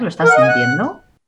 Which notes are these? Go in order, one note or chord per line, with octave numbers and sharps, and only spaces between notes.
A#4
F#5
D#5
G#5
F#5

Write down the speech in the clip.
¿Lo estás sintiendo?